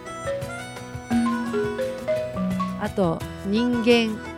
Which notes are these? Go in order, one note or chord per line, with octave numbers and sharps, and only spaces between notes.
C#5
A#3
C6
G#4
C5
D#5
F#3
C#6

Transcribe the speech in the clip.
あと人間